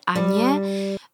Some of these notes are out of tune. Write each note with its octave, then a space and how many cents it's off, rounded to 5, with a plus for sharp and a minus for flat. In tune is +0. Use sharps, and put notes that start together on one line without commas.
G3 +0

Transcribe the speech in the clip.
a nie